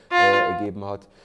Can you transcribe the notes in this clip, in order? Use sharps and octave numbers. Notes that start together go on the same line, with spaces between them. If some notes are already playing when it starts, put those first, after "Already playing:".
F4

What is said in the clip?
äh, ergeben hat,